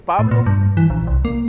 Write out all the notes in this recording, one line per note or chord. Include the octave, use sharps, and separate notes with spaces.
A2
A#2
G2
E3
A#1
C2
A#3